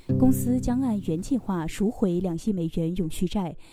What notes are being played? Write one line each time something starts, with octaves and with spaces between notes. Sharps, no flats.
G2 C3